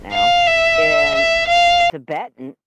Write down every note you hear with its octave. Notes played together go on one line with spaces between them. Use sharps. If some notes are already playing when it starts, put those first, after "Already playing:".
F5
E5
E5
F5